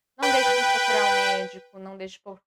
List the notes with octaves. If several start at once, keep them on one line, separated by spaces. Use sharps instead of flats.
B4 G5